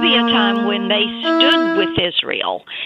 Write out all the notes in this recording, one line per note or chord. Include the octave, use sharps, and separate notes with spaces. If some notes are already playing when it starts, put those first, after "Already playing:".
Already playing: A#3
E4